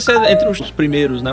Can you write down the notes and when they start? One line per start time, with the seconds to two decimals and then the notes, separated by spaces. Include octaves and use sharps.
0.07 F6
0.16 A5
0.25 D#5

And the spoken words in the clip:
ser entre os primeiros, né?